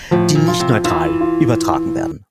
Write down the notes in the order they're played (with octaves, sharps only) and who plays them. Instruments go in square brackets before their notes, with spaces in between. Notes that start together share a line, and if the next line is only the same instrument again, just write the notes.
[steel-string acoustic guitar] A2 [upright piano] F3
[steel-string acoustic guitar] A#2
[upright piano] F4
[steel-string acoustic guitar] C3
[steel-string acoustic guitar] E3 [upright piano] F4
[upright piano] F4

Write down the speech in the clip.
die nicht neutral übertragen werden.